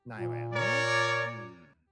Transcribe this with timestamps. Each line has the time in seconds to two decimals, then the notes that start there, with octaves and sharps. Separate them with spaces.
0.16 A#2
0.54 A#4 C#5 D5